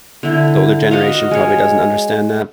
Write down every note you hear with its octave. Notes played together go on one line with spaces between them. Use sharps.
D3 E4
F#4 D#5 F5
G#3 C#5